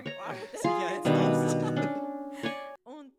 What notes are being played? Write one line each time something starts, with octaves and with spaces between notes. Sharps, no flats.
C#5 A#5
F4 G#4 F5
B2 D#3 G3 D4
C#4 D4
C#5 D5 G#5 C#6